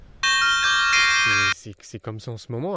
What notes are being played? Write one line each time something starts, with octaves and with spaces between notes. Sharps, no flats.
C#6 G6 A#6 E7 G7
F6
D6 G6 G#6
F6 A#6 C7 D7 D#7
G#6 D#7